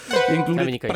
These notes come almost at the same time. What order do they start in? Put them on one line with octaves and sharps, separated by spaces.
F#5 C5 B4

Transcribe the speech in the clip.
Inkluduje vynikající.